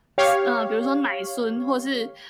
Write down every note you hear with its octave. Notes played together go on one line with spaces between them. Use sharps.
G4 C#5 F5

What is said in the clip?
嗯、呃，比如说奶孙，或是